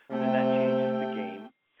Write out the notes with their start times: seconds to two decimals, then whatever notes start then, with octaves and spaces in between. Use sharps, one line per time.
0.10 C3 A3 G5